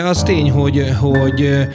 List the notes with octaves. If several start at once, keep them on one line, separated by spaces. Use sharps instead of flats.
F2 G#2 D5
C#3 A6